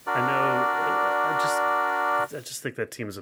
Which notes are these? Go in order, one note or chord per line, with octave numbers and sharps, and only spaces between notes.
D4 F#4 A#4 D5